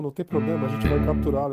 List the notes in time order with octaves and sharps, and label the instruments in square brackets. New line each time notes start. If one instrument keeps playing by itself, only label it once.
[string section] A2
[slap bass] D2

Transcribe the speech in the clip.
não tem problema, a gente vai capturá-lo